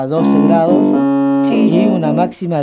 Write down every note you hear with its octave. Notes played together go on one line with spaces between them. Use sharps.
C#2
G1
C#3
A1
A#1
A#1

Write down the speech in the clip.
a 12 grados y una máxima